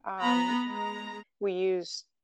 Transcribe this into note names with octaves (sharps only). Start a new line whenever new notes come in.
B3 A#5 B5
G#3 A#5